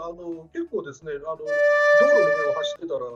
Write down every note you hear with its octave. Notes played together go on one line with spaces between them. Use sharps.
D5